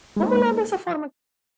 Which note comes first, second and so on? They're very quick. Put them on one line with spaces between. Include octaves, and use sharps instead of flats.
G#3 A#3 C5 D#4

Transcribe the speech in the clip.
Vamos olhar dessa forma.